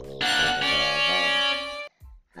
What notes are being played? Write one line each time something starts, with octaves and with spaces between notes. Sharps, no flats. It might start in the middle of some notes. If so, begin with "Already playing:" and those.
A#3 D4 F#5 F#6
C#4 D5